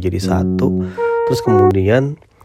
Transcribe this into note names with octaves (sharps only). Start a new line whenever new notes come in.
F#2
A#4
F#4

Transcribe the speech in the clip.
jadi satu. Terus kemudian